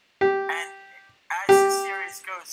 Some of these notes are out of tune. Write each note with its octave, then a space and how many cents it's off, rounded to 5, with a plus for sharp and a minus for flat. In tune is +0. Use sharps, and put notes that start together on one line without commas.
G4 -5
G4 +0